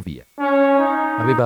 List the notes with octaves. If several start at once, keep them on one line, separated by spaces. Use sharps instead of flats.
C#4
D#4